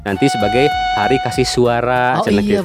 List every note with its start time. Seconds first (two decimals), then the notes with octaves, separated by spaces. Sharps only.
0.19 F#5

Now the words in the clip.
nanti sebagai hari kasih suara Oh iya gitu.